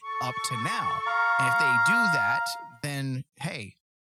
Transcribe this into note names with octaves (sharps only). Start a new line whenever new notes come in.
A4 C#6
F5 A#5